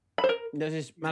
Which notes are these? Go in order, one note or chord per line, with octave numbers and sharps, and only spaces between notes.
B5
C5
A#4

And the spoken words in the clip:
Ja siis mä Joo.